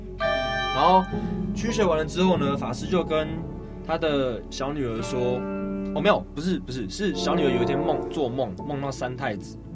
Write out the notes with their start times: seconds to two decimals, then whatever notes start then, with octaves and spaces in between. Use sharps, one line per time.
0.20 D#5 E5 G5 D6 G6 A6
1.12 A2 F3 G3 G#3
1.54 D2
2.35 A2 F#3 C4
2.84 C#2
3.07 C#2
3.25 E1 C2
4.99 G3 D4
7.12 F#2 F#3 F4 A4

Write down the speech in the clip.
嗯，然后驱邪完了之后呢，法师就跟他的小女儿说。哦，没有，不是，不是，是小女儿有一天梦做梦，梦到三太子。